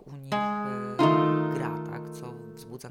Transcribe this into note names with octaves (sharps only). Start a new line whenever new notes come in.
G#3
D#3 A3 D#4 F4